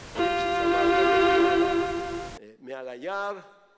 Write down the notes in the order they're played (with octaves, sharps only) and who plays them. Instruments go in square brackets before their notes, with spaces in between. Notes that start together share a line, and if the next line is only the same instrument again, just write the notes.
[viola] F4 G4